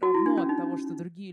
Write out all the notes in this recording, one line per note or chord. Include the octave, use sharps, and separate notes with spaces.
F#4
E4
D4
C#4
D#4